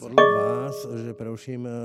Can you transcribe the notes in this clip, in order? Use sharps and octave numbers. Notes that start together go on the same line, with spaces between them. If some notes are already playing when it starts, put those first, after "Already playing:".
G#4 D5 D#5 C#6 D6